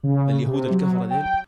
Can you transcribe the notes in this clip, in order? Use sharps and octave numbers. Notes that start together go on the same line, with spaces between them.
C#3
C3
F#3
G5